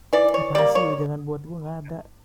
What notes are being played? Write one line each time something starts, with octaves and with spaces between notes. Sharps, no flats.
E3 D5
C#5
G3 A#3 D5
C#5